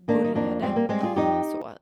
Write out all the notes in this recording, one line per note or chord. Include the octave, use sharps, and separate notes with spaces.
D#3 A#3 D4
D#4
F2 A#3 D4
G3 G#3 C4
A#3
G3 G#3 C4
F4 G#4
F2 D#4 G4